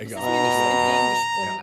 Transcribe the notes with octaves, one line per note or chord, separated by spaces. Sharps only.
B2 A#5